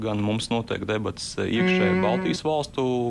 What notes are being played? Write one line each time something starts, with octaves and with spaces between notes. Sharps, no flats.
F#3